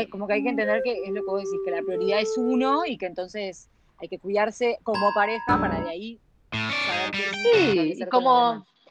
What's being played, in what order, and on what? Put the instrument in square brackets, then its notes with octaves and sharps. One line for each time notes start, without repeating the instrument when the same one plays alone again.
[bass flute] C#4
C5
G4
A4
[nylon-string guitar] C5 [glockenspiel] A#5 B5 G#6
[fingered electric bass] B1 F#2 [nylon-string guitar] B2 G3 G#3 [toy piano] D4 E6
[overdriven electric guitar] A2
C#4 D5
D#4 G#4
G3
G5
C#3 F#4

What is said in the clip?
Eh, como que hay que entender que es lo que vos decís, que la prioridad es uno y que entonces hay que cuidarse como pareja para de ahí saber qué límites Sí, y como